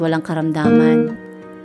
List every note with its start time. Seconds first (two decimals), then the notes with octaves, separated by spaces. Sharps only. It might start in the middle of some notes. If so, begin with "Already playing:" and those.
0.64 A#3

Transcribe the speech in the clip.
walang karamdaman.